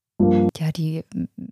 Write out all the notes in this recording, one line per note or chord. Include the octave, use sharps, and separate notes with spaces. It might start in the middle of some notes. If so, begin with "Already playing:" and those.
G2 F3 A#3